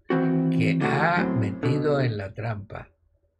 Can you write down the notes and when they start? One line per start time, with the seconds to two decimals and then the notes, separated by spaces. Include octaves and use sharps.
0.10 D#3 E3 C4 F#4
0.81 D3 E3 G3 A3 F#4
1.17 F#2 A2 C4
1.63 B2 D3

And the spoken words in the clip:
que ha metido en la trampa,